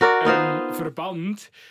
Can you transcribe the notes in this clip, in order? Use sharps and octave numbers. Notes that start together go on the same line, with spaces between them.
F#4 A#4 D5
B3 D#4 F4 C5